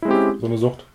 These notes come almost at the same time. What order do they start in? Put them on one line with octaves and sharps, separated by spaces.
E4 G#3 C4 G4 C#4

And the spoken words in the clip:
So eine Sucht.